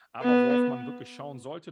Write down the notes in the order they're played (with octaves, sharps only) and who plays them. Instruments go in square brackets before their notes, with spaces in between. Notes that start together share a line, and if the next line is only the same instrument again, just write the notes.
[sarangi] B3